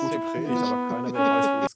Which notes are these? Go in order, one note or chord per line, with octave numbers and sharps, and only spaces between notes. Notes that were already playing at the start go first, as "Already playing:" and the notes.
Already playing: E4
B3
C#4